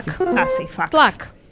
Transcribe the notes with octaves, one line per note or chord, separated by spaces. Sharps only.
F#4
F4
B3
C5